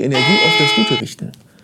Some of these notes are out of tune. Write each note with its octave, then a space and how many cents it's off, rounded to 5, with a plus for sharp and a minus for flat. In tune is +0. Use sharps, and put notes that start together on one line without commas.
E4 +0 G#4 +45